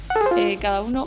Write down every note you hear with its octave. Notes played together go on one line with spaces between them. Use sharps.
F#5
A4
G#4
C5
F4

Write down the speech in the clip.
eh, cada uno.